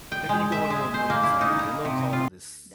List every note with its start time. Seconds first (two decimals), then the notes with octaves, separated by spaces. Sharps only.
0.12 G5
0.29 G#3
0.52 E5
0.70 G#3
0.94 C5
1.10 A#3
1.23 E4
1.41 D#4
1.59 A#5
1.85 C3
2.13 F4